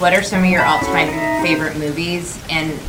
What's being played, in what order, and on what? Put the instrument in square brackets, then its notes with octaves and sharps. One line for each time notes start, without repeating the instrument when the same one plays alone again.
[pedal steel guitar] F#3
A5 B5
C#4 E4 F#4 A4 F#5
D#4 E5
D#4 G4 C5